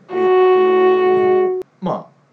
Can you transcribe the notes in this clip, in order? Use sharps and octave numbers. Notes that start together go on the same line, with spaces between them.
F#4